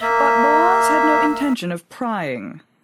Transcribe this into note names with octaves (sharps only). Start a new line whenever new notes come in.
A#3 E5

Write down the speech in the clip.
but Boaz had no intention of prying.